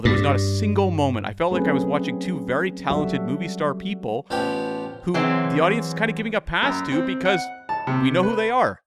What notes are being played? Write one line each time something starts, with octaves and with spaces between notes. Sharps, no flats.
G2
F#3 A3 C4 C#4 G#4 B4
F#3 G3 F#4 A4 E5
A1 F3 B3 G4 G5
E3 F#3 G#3 C4
F#2
C4
F#5
A5
C3
B4